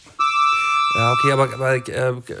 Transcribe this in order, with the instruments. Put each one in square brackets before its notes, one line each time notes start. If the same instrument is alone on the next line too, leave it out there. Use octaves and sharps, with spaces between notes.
[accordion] D6 E6